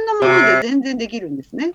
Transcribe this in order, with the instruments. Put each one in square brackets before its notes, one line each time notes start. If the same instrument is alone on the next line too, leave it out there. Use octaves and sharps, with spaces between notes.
[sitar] C3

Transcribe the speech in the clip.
のもので全然できるんですね。